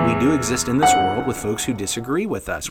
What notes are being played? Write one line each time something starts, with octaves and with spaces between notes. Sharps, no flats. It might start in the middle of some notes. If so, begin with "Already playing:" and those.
Already playing: E2 E3
F#5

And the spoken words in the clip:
We do exist in this world with folks who disagree with us.